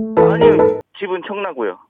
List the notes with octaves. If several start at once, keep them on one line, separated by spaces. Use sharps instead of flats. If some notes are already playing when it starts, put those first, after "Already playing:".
Already playing: A3
E3 A4 B4
G#2 G#4 A#4
A4 B4